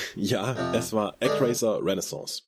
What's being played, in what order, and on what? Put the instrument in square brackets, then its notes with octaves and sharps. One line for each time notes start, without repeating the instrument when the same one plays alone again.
[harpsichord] F2 C3 F3
G2 D3 G#3 D5